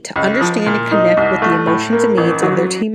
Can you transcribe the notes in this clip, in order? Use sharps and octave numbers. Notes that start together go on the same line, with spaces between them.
C#2
F3
A#2
D#4
C2
A3
A2
A#3
A1
F#3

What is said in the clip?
to understand and connect with the emotions and needs of their team